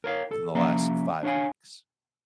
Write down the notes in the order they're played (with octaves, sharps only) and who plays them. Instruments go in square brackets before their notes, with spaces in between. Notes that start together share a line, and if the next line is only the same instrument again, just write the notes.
[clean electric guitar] A#4 C#5 F5
A4
C2 F3 A#3 C#4 E5 A#5
D4 C#5 D5 F5 G#5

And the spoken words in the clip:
in the last five weeks.